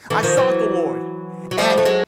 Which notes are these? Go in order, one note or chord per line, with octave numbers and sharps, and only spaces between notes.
D3 E3
D#3 F3
E3 F#3
F#3
F3 G3
A3
F#3 G#3